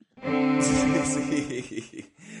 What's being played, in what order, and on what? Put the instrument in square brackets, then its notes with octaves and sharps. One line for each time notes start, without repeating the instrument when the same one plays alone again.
[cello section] D3 C4